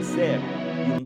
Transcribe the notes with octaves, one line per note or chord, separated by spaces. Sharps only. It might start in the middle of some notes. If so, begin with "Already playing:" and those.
Already playing: C#3 F#3 B3 D#4 D#5
E3 B3 E4 C#5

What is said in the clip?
0 e 1